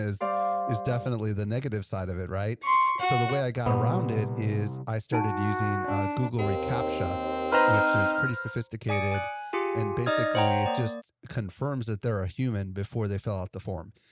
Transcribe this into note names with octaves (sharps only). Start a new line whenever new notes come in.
G3 C5 D5 F5 C6
C6 C#6
F#4
C2 A#2 B3
D#4 F#4 G#5 A5
D4
D#2 C4
D#4 B4 C5 A#5 F6
D5 G#5 D#6 C#7 D7
G#5 F#6
F4 G4 G#4 G#5
D#4 D5 D#5 D#6 F6 G#6
C5 C#5 F#5 G5 A#5
A#3 D5